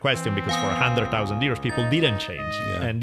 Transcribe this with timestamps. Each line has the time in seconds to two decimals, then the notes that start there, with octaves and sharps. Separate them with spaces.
0.15 E3 C4
0.49 B3 F5 G#5 D#6
0.84 C#2
1.69 D#4 D#5 A6
2.03 D#4
2.38 G#2 D#5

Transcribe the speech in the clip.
question because for a hundred thousand years, people didn't change, Yeah. and